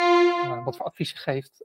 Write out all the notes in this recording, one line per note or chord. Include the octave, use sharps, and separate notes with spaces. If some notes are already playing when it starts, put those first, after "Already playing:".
Already playing: F4